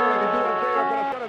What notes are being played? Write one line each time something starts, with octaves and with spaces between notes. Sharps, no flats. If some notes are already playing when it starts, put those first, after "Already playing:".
Already playing: B3 A4 C#5
G#3
F#4
C#4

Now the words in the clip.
è ora di 2 a 0 per la squadra